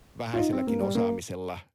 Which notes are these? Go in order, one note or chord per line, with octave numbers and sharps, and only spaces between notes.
F4
D#4
C4
A#3
G3
A#3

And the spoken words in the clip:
vähäiselläkin osaamisella,